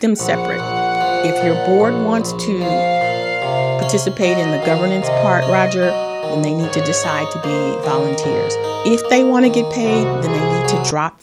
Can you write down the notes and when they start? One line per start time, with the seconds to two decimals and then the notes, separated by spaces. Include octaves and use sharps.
0.19 A#1 F#5
0.60 A#1
1.01 F3
1.41 A#2
1.80 A#1
2.21 A#1
2.61 F3 F5
3.01 A#2
3.42 C3
3.82 C#4
4.21 F#3 D#5
4.62 D#3 F5
5.02 C3 D#5
5.42 C#4
5.82 F#3
6.23 D#3
6.62 G#2 C#5
7.03 D#4
7.43 A#3 C5
7.83 D#3 A#4
8.23 G#2
8.64 D#4
9.05 A#3
9.44 D#3
9.85 C2 F#4
10.25 C2 G#4
10.65 F#3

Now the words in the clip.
them separate. If your board wants to participate in the governance part, Roger, then they need to decide to be volunteers. If they want to get paid, then they need to drop